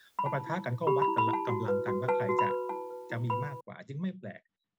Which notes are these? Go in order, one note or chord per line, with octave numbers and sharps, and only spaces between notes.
B5
E4 A5
E4
C5
G4 B5
B5
E4
B5
E4
A5
F#4
B4
F#4
B4 A5
F#4
B5
B4
E4 A5
B4
E4
B4 B5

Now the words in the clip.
พอประทะกันก็วัดกำลังกันว่าใครจะจะมีมากกว่า จึงไม่แปลก